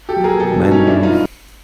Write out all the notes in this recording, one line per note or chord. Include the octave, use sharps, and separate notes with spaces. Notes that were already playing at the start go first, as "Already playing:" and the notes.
G4 A4
F#3
G#4 A#4
B2 G4 A4
F#3
C#4 D#4
G2 D4 E4
D#4 F4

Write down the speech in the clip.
mein,